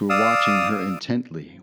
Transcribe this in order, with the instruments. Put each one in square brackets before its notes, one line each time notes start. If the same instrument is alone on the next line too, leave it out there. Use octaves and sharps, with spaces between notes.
[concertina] D5 F5 D#6 E6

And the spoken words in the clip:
were watching her intently